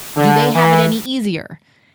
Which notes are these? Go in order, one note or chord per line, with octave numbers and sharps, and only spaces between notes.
D3
E3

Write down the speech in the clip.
do they have it any easier?